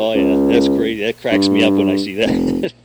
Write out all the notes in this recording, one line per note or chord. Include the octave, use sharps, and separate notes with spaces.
C#2
G2
F1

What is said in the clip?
Oh, yeah. That's crazy. That cracks me up when I see that.